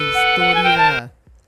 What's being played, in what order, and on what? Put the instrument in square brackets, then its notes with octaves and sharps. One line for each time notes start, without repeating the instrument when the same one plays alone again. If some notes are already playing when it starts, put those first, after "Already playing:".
Already playing: [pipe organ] A4 B4
[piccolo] F#5
F#5
G#5
[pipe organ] A#4 C5 [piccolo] G5
[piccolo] A5